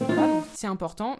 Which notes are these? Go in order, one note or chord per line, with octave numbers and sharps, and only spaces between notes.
C4
F4
D#4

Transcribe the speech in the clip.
voilà donc c'est important.